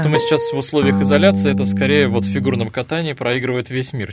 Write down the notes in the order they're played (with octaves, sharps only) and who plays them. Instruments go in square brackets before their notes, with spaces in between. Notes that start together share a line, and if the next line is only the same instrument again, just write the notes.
[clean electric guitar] A#4
G2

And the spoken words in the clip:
что мы сейчас в условиях изоляции, это скорее вот в фигурном катании проигрывает весь мир,